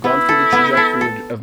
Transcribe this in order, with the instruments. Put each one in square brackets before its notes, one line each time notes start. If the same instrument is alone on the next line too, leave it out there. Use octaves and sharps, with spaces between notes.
[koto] B3 [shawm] E4
[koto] A4
B3
A4
A4